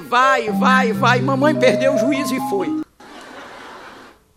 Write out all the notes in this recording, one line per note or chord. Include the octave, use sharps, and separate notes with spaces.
D5
G3
A6
C3
G4
B3
D#5
D#5
E5
C4
G#5
D#4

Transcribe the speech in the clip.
vai, vai, vai. Mamãe perdeu o juízo e foi.